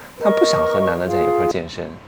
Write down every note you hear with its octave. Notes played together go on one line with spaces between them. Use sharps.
A#4 D#5 C#6
F4 G#4 F5